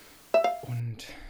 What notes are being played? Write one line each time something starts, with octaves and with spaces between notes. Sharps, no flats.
E5
F5